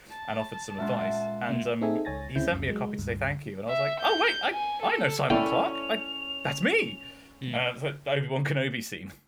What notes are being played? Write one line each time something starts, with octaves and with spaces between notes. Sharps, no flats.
A5
A#2 G#3 C#4 E5 F#5 C6
C4 D#4 G#4 A4 E5 G#5
C#2 C#5 G#5 A6 A#6
D2 C#3 C4 E4 G6
C#2 F#2
F#3 G#3
C#2 G2
E5
G6
G#5
A4
C#4 E4 A4 D5 G5 F7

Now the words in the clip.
and offered some advice, and um, he sent me a copy to say thank you, and I was like, oh wait, I I know Simon Clark, I that's me, uh, so Obi Wan Kenobi scene.